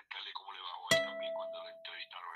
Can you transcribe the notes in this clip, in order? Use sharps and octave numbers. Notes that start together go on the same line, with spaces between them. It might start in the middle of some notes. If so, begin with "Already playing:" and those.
E5